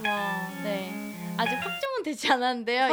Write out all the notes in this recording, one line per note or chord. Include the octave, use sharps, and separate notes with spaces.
G#5
F3 A5
C#4
G#3
F3
F#3 G#5
F5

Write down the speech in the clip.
와. 네. 아직 확정은 되지 않았는데요.